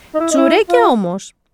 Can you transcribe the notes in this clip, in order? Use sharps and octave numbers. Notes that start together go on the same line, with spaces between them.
D#4
E4
D#4
E4
F4